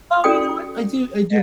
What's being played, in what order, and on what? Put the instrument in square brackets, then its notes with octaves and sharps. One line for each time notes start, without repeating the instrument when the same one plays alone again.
[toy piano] C#4 F#4 A4 D5 G5 D#6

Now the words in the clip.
Oh, you know what? I do. I do Yeah.